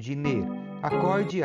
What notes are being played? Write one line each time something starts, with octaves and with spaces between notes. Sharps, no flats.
D3 G3 B3
D3 F3 G#3 C#4 G#4 G#5